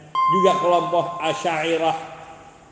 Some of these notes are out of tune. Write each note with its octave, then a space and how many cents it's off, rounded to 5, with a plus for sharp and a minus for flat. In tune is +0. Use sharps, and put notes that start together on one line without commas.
C6 +5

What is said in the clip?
juga kelompok Asy'ariyah